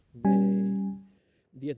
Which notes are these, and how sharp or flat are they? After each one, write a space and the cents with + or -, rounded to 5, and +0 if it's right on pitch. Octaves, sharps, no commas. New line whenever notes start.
G3 +0 C#4 +0 G#5 -5